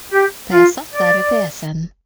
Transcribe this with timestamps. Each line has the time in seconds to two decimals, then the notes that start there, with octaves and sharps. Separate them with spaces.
0.12 G4
0.53 F4
0.94 D5